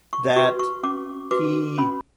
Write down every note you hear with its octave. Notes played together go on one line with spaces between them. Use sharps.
C#6
F#4 B4 C#6
C#6
C#4 D6
F#4 B4 D6
C#4 B5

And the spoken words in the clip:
that he